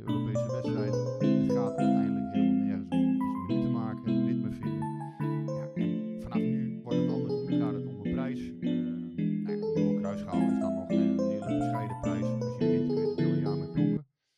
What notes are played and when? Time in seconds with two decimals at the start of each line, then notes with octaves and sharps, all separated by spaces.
0.07 B2 A3 D4 B5
0.35 D5
0.49 C5
0.64 B2 A3 D4 A4
0.78 G#4
0.88 C5
0.93 B4
1.06 C5
1.20 D3 G#3 C4 E4 C5
1.50 B4
1.67 E5
1.78 D3 G#3 C4 E4 F5
2.34 F3 G#3 C4
2.92 F3 G#3 C4 G#5
3.21 B5
3.35 C6
3.49 C3 G#3 B3 E4
4.06 C3 G#3 B3 E4
4.63 D3 A3 E4 B5
4.82 A5
5.00 G#5
5.20 D3 A3 E4 B5
5.48 C5
5.76 F3 A3 D4
6.34 F3 A3 D4
6.91 C3 F3 B3 D4 B4
7.09 A4
7.29 G#4
7.48 C3 F3 B3 D4
8.05 F3 B3 D4
8.62 F3 B3 D4
9.18 E3 G#3 D4
9.49 G#4
9.62 A4
9.75 E3 G#3 D4 B4
10.05 D5
10.32 F3 G#3 C4 E4 F5
10.41 G#5
10.49 F5
10.61 E5
10.90 F3 G#3 C4 E4 D5
11.19 C5
11.42 F5
11.46 B2 A3 D4 E5
11.61 F5
11.75 B5
11.90 A5
12.03 B2 A3 D4 D5
12.22 C5
12.41 B4
12.61 D3 F3 B3 E4 A4
12.90 G#4
12.97 A4
13.05 G#4
13.18 D3 F3 B3 E4 A4
13.46 G#4
13.75 C3 E3 G#3 D4